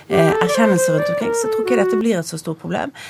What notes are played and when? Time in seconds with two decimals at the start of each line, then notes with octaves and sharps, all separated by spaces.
0.10 G4
0.33 A4
0.48 D5
0.55 C5
0.76 C5
0.98 D5
1.21 A#4
1.43 A4
1.65 F#4